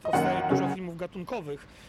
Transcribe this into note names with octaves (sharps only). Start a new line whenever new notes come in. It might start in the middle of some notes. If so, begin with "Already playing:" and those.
D#5
F#2 D#3 A#3 C#4 F#5
C#3 F#3 C#4